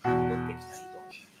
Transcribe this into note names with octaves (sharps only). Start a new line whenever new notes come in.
E2 B2 F#4